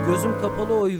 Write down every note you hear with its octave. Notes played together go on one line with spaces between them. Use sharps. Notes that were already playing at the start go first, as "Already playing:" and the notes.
Already playing: G#2 E3 A3 C#4 C#5 D5
C5
B4